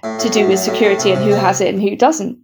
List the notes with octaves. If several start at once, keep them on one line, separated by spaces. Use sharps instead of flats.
A2
A2
F#2
F#2
A2
A2
C3
C3
C4